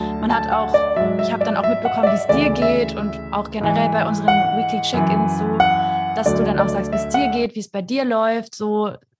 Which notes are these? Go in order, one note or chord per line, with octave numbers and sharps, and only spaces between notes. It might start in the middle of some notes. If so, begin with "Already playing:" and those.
Already playing: D2 D3 F#3 A5
A5
F#5
D5
G#2 F#3 E5
E5
D5
E5
F#5
D5
E5
D2 C#3 E3 D5
E5
G#2 E3
F#5
F#2 E3
F#5
D2 D3 F#3 D5
D5
E5
F#5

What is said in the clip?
man hat auch, ich habe dann auch mitbekommen, wie es dir geht und auch generell bei unseren Weekly Check-ins so, dass du dann auch sagst, wie es dir geht, wie es bei dir läuft, so